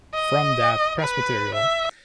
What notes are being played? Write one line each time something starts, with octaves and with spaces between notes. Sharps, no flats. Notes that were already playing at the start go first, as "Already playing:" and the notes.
D#5
B4
E5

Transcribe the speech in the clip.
from that press material